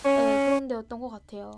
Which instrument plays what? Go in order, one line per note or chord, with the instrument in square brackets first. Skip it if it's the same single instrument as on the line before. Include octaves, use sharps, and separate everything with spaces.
[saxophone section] C#4